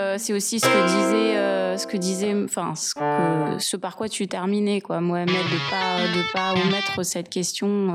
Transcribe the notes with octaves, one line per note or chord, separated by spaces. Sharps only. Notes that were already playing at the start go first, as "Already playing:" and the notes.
C4 E4 A#4 C5
D3
E3
C#3
B4
A4
A3
A4
C#5
F3
G4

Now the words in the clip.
c'est aussi ce que disait, ce que disait, enfin, ce que ce par quoi tu terminais, quoi, Mohamed, de pas de pas omettre cette question.